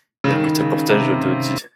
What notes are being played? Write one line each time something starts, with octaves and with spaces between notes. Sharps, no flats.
C#3
D#3
C#3
C3
C#3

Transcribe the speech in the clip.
et après t'as le portage de,